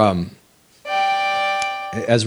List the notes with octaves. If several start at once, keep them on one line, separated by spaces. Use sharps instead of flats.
D5 G5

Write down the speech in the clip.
um, as